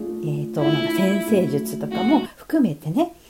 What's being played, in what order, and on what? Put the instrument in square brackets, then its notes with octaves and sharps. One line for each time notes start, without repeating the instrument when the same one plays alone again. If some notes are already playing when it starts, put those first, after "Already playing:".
Already playing: [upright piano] A3 D4 F4 G#4
[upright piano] A3 D4 F4 G#4 [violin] E4
[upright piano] A2 F#3 A3
[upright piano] A2 F#3 A3 [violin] F#4